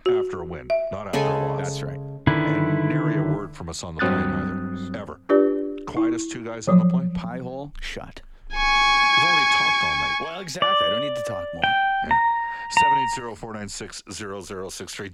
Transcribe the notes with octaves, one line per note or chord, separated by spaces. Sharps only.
F#4
E5
C#3 G#3 A4 G#5
D3 D#3 E4 B4
G2 F#3 C4 D#6 F#6 A6
D4 F4 G4 B4 D5
E4
F3 F#3
G#5 C#6
D5
G5
A#5
A#5